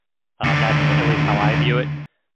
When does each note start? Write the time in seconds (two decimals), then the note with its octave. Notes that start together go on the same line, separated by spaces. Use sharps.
0.44 D#2 D3